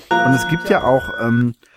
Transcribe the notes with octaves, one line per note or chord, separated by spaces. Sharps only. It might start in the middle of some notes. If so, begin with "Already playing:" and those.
F3 A#3 A#5 F#6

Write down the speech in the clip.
Und es gibt ja auch ähm,